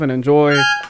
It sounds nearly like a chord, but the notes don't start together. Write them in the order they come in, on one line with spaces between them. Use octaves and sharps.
F6 G6 G#5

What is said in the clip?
and enjoy